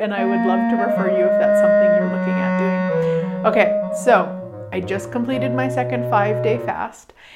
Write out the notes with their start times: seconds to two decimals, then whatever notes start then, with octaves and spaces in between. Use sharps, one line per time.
0.17 A#3
0.78 A#3
0.87 G#3
0.96 F#3
1.04 G#3
2.00 F#3
2.90 E3
3.21 F#3
3.50 G#3
3.82 F#3
3.89 G#3
3.97 F#3
4.06 G#3
4.14 F#3
4.42 A#2
4.51 G#2
4.73 F#2
4.82 G#2
4.92 A#2
5.32 B2
6.53 A#2